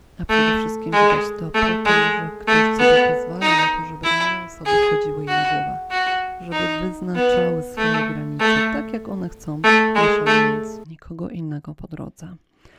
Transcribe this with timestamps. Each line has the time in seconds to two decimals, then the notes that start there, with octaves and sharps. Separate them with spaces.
0.29 A3
0.92 G#3
1.54 A3
1.86 G#3
2.48 A3
2.79 B3
3.41 D#4
4.04 E4
4.66 G#4
5.28 F#4
5.90 F#4
6.52 D#4
7.15 B3
7.77 A3
8.39 A3
9.64 A3
9.95 G#3
10.26 A3